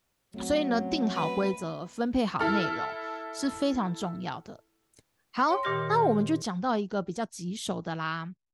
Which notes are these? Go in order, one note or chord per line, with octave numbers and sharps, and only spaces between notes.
F#3 A3 C4
A3 C4 C#4
B4
E4 A4 F6
C#5 G5 C6
A#2 D#3 G4 F6 A#6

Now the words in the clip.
所以呢，定好规则，分配好内容是非常重要的。好，那我们就讲到一个比较棘手的啦，